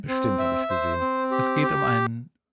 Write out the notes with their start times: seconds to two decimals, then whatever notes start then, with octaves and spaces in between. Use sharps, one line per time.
0.08 C4
0.39 E5
0.70 C5
1.00 C4
1.31 G4
1.62 G4